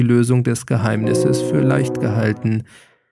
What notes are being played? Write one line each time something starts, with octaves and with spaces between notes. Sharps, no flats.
F3
B2 D#4 F#4 C5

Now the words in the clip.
Lösung des Geheimnisses für leicht gehalten,